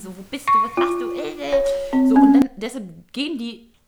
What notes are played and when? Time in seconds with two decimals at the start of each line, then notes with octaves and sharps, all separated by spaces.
0.48 C#6
0.77 F4
1.52 C#5
1.93 C4
2.16 C#4